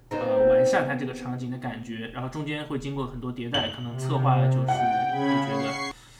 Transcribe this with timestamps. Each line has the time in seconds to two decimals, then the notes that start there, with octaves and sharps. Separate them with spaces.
0.11 B3 C4 D#4
3.54 F#7
3.85 C3
4.68 F#5 G5
5.08 C#3 B5 G#6
5.43 C#6 C7